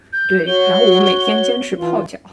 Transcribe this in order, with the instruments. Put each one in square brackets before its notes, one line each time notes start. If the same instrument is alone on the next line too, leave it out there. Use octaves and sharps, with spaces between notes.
[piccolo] G6
[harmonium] F#4 C#5 [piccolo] G7
[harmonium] E3 F4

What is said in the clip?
对，然后我每天坚持泡脚，